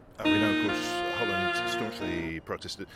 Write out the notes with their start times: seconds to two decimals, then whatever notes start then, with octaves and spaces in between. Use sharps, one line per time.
0.24 A#2 D#4
0.68 F3 F4
1.12 F3
1.56 A#2
2.00 C3 D#4